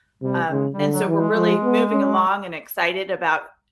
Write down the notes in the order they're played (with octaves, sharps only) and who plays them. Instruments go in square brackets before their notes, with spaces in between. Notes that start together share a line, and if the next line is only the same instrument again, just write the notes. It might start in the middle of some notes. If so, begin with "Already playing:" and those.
[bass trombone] C3 [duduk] G3
[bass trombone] C#3 [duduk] G#3
[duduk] G3
[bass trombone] D3
[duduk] F#3
[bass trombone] E3
[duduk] G#3
[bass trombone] F3
B3
C#4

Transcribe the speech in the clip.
Um, and so we're really moving along and excited about